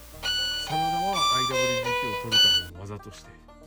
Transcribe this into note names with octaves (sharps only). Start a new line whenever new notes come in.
F#6
G5
D6
C5
B4
F#6